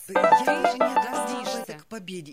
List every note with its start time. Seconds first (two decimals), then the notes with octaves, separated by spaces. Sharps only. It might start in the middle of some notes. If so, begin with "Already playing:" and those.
0.15 G3 B3 D4 C5
0.24 E5
0.32 A5
0.47 G3 B3 D4 G5
0.64 F5
0.80 G3 B3 D4 E5
0.96 A5
1.13 G3 B3 D4
1.46 G3 C4